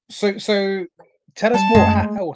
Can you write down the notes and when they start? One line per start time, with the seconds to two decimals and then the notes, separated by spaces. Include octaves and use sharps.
1.54 G3 A5
1.75 F#2 G#3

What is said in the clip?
so so tell us more, how, or